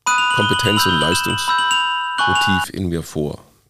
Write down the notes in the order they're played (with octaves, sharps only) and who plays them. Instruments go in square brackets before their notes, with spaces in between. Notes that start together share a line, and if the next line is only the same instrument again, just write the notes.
[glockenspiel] B5 D#6 F#6 D#7
F7
F#7
G7
F#7
F7
B5 E6 G6 F#7
G7
F#7
E7
F#7
B5 E6 G6
F#7
F7
G#5 C#6 F#6 F#7
F7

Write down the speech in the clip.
Kompetenz- und Leistungsmotiv in mir vor.